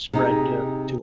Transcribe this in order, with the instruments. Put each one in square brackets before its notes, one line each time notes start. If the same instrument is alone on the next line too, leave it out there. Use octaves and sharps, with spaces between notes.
[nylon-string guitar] C3 D#4 G#4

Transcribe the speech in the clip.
spread to to